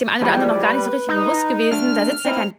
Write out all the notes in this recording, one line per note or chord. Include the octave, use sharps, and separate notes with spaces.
E3 F3 G3 G#3
B4
D#4
D3 A3 D4 F6
C4 D#4 E4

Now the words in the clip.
dem einen oder anderen noch gar nicht so richtig bewusst gewesen. Da sitzt ja kein